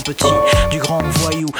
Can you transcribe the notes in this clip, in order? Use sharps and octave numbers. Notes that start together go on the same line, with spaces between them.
D5 C#6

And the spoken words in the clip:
petit. Du grand voyou